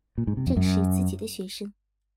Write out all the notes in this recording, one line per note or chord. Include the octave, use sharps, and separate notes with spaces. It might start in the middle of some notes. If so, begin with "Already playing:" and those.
A#2
G#2
C3
F2
F#2